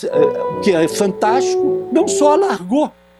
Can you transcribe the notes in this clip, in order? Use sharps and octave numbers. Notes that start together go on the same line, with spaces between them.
B2 F#3 B3 B4
F#2 D#3 F#3
A2 G3 B3 A4
B2 A3 F#4
A2 E3 A3
F#2 F#3 A3 G4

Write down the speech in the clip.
o que é fantástico, não só alargou,